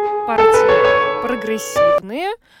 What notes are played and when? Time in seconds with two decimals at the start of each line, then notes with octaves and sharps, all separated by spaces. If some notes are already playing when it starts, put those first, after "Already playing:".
Already playing: G#4
0.38 A4
0.54 B4
0.69 C#5
0.84 C#5
1.76 D5